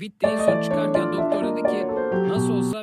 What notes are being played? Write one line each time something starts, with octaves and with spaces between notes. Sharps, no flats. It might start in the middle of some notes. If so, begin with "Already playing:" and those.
A3 D5
D#5
E3 D5
D4 C#5
F4 D5
D4 E5
D5
A#3 D#5
F#4 D5
C#5
A4
C5
F#3 G4
B2